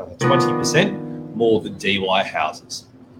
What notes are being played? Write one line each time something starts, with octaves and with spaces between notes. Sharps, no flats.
D#3 F3 B3 D4